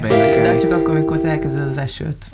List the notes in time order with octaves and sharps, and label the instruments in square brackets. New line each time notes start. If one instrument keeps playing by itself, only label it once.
[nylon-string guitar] E4 G4 A#4 E5 F5